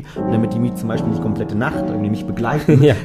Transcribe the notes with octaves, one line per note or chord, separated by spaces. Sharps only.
G#2 D#3 F#3 A3 C4
E2 C#3 E3 A3 D4
D#3 F#3 A#3 C#4